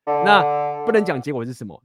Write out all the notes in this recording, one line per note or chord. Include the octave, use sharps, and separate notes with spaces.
D3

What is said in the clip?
那不能讲结果是什么？